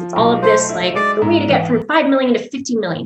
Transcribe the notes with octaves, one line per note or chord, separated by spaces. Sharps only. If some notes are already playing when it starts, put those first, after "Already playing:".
Already playing: F3
B1
A3 C5
E4
G#3 D5
G#2
E3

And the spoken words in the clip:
It's all of this like the way to get from 5 million to 50 million.